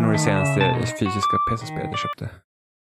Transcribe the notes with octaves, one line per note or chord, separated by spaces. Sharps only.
A3
E5
A5
D#4
F#4
D6
D#3
D5